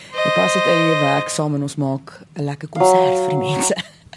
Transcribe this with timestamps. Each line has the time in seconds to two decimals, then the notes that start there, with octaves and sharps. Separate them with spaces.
0.14 C5 D#5
2.76 F#3 F5